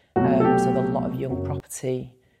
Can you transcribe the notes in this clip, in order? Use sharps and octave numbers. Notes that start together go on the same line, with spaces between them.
C2 B2 F#3 A3 F#4
A4
G4
F#1 F#2 F#3